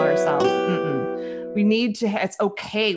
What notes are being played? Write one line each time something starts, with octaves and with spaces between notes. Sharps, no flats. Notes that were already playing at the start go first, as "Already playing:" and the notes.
Already playing: F#3 B3 E4
F#4
G4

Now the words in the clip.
ourselves. Mm-mm. We need to, it's okay.